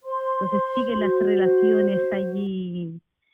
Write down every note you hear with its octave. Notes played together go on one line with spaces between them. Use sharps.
C5 C6
C5
F#4
C5
F#4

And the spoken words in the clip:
Entonces siguen las relaciones allí